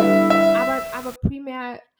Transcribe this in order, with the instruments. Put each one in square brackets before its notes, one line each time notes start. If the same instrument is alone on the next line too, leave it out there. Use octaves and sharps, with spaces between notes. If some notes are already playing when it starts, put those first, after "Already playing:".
Already playing: [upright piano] D3 G3 B3 E4 [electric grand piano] E5
[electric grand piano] E5